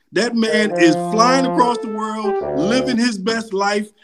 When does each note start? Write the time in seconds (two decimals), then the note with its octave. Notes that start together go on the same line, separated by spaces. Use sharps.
0.48 D#3
0.70 F3
1.60 A4
2.24 G4
2.41 D2